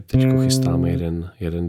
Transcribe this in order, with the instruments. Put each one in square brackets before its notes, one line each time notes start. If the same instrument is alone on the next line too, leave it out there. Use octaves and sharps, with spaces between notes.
[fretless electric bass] C3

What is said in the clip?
teď chystáme jeden, jeden